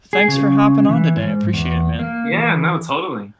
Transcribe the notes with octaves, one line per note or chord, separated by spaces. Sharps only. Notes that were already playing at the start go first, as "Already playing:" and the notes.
G#4
C#3
E3
G#2
E2
A#3
E3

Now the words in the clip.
Thanks for hopping on today. I appreciate it, man. Yeah, no, totally.